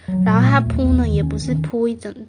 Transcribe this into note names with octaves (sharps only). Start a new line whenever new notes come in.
F#3
A#2
A3
D#2
D#2
D#3
C#4
D#3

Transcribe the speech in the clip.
然后它铺呢，也不是铺一整